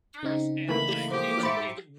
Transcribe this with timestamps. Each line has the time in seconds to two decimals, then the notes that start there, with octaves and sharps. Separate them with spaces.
0.23 C#3 C4 D#4
0.69 E3 A3 A#3 B5
1.10 F3 G4 D6
1.43 G#2 E5 B5 C6 A6 C#7